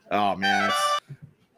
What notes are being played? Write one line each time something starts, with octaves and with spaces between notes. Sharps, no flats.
G5
F#5
E5
D5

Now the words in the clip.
oh man, it's